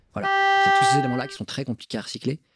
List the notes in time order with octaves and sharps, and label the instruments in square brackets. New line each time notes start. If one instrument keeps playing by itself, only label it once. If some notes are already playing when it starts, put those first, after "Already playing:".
[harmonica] G4